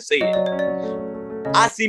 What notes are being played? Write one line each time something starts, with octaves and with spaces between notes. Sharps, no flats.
F#3 D#5
F#3 D5
C#5
C#4
D5
F#3
A3
A3
A3
A3
C#3 D#5